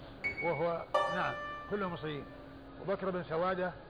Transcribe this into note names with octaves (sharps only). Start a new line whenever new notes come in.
C#7
D5